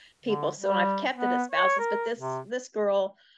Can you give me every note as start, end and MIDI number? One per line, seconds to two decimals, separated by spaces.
0.24 0.49 50
0.59 1.03 55
1.15 1.43 59
1.52 1.74 73
1.79 2.08 70
2.19 2.39 48